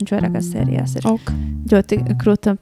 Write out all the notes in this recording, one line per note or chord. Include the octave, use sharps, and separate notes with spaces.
F3
C3
D2
B2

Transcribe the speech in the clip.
viņš vairākās sērijās ir Ok. ļoti krūtam